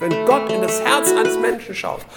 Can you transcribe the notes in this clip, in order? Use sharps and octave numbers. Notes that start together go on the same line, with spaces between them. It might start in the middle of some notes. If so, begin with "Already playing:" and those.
Already playing: B4
A3
A3
A3
A3
E4
F#4
B4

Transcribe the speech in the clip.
Wenn Gott in das Herz eines Menschen schaut